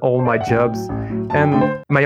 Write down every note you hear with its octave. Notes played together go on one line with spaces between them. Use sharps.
C5
D5
E5
F#5
A1 G5
A2 F#3
A1
A2 F#3
F#2 A5
G5
D3 A3 D4 G5
C5